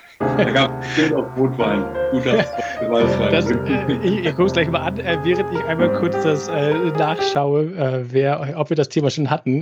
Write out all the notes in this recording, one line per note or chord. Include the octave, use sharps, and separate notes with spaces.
D2 C3 D#3 A#3 D4 G#4
D#2 D3 F3 A#3 A#4
C5
D5
F5
D#5
F1 F2 C3 G3 D5
D5
A#4
G#4
F1 F2 C3
G#4
G#4
A#4
G#2 G3 C4
G4
G#4
A#4
G#4
G4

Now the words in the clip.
Da gab es bestimmt auch Rotwein. Guter Weißwein. Das, äh, ich ich gucke es gleich mal an, äh, während ich einmal kurz das äh, nachschaue, äh, wer, ob wir das Thema schon hatten.